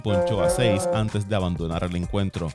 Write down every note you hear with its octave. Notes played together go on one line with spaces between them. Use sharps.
F3
F3
F#3
F3
F#3
F3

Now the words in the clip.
ponchó a seis antes de abandonar el encuentro.